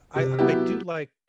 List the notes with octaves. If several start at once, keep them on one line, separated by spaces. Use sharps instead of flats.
C3
F#3 B3 E4 G4